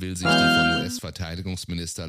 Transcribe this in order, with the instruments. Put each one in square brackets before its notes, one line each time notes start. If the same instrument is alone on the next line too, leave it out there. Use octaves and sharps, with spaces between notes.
[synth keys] E3 F#3 G#3 [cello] B3 [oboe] F5 [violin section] F6 G6